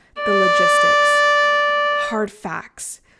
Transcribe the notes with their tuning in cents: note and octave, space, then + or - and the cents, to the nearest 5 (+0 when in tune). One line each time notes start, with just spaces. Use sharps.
D5 -5